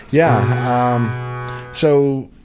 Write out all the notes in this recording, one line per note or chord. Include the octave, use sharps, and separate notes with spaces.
B2 G#4